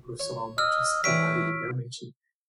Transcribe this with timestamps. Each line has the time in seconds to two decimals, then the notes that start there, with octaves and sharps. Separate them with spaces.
0.20 C#5
0.58 D#5 E6 F6
1.04 E3 G3 C#5 B6 D7